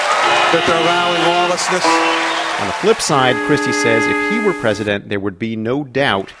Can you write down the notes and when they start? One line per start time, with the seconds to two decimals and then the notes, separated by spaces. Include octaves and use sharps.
0.24 F4 G#4
1.84 E3
3.11 D4 G#4